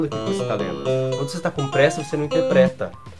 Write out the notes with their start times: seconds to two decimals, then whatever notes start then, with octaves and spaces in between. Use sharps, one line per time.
0.12 A2
0.27 G3
0.40 B2
0.59 C#2
0.86 C3
1.12 B4
1.59 G#4
1.73 F4
2.00 G#5
2.31 C4
2.51 F#3